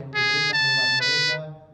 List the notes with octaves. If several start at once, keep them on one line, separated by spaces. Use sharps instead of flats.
G#4
A5
B4